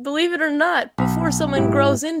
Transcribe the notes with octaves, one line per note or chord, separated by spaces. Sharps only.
B1
G#2 E4 G4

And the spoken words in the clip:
believe it or not, before someone grows in